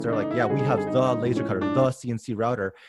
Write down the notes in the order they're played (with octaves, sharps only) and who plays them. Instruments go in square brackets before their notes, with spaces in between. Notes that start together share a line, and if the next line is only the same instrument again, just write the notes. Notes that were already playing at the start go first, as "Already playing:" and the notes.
Already playing: [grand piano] C#3 E3 A3
[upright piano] D#4
D4
D#4
E4
F#4
[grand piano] D3 G3 C4 D#4 [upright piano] G#4
[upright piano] G#4
A4
G#4
D#4
D#4
[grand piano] A2 F3 G#3
[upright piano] C#4
D4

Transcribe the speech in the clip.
They're like, yeah, we have the laser cutter, the CNC router.